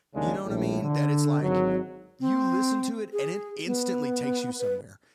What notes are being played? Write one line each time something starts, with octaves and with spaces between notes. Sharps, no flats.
F#1 D#2 C#3 G#3 D4
A#1 A2
D3
G#1 F#3
C4
G#4
B3
B4